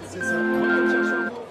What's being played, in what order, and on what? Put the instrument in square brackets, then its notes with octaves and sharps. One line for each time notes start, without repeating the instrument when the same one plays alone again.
[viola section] A3 C4 F4 [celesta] G6
[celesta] G6
F6
G6
G6